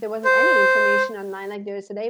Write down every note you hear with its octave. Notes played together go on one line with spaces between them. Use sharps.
C5